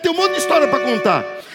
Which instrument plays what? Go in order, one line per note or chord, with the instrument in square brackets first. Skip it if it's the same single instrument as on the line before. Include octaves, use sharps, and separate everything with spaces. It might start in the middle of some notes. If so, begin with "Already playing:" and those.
[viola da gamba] F#4 D5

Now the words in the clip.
ter um monte de história para contar.